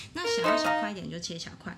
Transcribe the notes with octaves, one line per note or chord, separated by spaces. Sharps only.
A#4
D#4 E4 A4 C5
D#5 F5 A#5